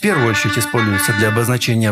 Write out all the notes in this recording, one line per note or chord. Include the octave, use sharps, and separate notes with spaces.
C#4
D4
D4
D4
C#4
D4